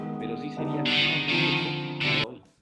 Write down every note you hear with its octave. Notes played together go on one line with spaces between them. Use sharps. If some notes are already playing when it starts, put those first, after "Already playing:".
Already playing: D#3 G#3 B3
D3 G3 B3 D#4
D3
D#3
D3 D#3 F3 C4 D#4
B2 D3 G3 D4